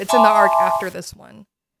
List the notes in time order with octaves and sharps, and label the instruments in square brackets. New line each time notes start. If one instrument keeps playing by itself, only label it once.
[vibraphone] E5 G#5 A5 B5 C6 D6